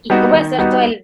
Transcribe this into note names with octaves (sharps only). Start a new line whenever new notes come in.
G3 B3 D#4 F#4
D#3
G3 B3 D#4 F#4